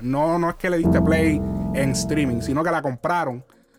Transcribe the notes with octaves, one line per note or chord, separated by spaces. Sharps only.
F1 C2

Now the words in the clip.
No, no es que le diste play en streaming, sino que la compraron